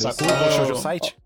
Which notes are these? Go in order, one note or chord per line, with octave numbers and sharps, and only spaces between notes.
C#4 D#4 G4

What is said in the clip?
Sakura- Mahou Shoujo Site?